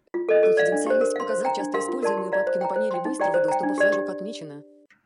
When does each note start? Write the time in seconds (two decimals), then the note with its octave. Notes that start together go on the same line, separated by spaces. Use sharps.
0.14 F4
0.29 A4 D#5
0.43 A4
0.57 D5 F5
0.72 D4
0.87 G4 C5
1.01 A#4
1.16 F5 C6
1.30 C5
1.45 G5 A#5
1.60 D4
1.74 G4 A#4 F5 C6
1.88 F4
2.03 A#4 D5 A5 C6
2.18 G4
2.32 D5 F5 A#5
2.47 C5
2.61 G5 A#5
2.76 C5
2.91 G5 C6
3.05 D#4
3.20 G4 D5 G5 A#5
3.34 C5
3.48 G5 A#5
3.63 D4
3.78 G4 D5
3.93 G4